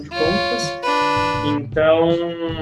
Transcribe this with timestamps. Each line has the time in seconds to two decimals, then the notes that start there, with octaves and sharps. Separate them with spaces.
0.12 F4 C#5
0.83 D4 B4